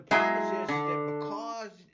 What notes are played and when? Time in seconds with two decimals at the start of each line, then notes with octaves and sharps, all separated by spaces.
0.11 F#3 G#3 E4
0.68 D3